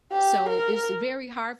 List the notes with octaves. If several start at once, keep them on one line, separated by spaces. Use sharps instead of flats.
G4
A#4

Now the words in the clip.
So it's very hard